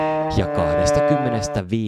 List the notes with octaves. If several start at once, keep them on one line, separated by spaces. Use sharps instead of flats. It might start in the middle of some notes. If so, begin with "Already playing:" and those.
Already playing: D#3
D3